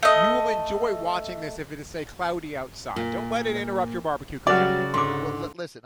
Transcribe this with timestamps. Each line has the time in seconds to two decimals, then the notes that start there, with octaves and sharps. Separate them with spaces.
0.03 A3 D#5
2.96 A#2
4.47 C#3 F#3 G3 F#4 B4 D5 D6
4.94 G#2 D3 C6 D6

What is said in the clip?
You will enjoy watching this if it is, say, cloudy outside. Don't let it interrupt your barbecue cookout, though. Well, l- listen,